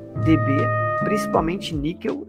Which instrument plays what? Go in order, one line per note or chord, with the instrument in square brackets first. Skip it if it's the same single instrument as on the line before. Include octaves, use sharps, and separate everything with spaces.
[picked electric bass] A2 D3 [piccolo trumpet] D#5
[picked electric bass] D3 G#3 C#4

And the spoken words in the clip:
DB, principalmente níquel.